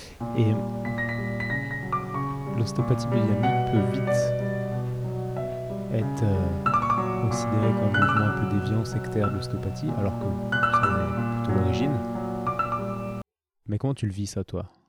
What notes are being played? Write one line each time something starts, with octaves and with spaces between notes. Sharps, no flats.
A#2
G3
A#2 B6
A#6
B6
G3
B6
C#3 A#6
A#6
F#3
D6
C#3 C#6
G3
A#2
G3
B2 F#5
G3
B2 D5
G3
B2
F#3
B2 E5
G3
C#3
G3
A#2 E6
D6
C#6
D6
F#3
A#2
G3
C#3 F#6
E6
D6
E6
F#3
B2
F#3
B2 E6
F#3
A#2
G3
A#2 F#6
E6
D6
G3 E6
A#2
F#3
A#2
F#3
A#2 D6
E6
D6
G3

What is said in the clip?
Et l'ostéopathie biodynamique peut vite être euh, considérée comme un mouvement un peu déviant, sectaire de l'ostéopathie, alors que c'en est plutôt l'origine. Mais comment tu le vis ça, toi?